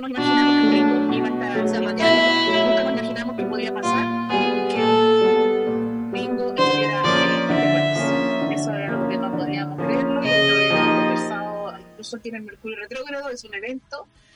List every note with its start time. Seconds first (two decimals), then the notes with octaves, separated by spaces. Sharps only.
0.17 B2 D4
0.63 F#3 A3
1.09 B2
1.54 F#3 A3
2.01 B2 E4
2.46 F#3 A3
2.92 A#2
3.38 G3 B3
3.83 A#2 F4
4.29 G3 B3 G#4
4.75 A#2 A4
5.21 G3 B3
5.67 A#2
6.13 G3 B3
6.58 D3 C5
7.04 F3 A#3 C#4 D5
7.49 D3 E5
7.95 F3 A#3 C#4
8.41 D3
8.87 F3 A#3 C#4
9.33 D3
9.78 F3 A#3 C#4
10.24 C#3 D#5
10.70 F3 A#3 D#4 G4